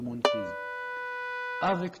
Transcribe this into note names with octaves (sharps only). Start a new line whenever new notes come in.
B4 D5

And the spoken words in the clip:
monothéisme. Avec